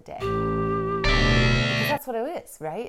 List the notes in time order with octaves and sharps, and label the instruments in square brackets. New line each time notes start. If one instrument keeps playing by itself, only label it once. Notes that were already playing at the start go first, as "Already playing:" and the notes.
[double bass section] A1 [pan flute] G4
[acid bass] D1 [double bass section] D2 B2 [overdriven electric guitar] D5 E5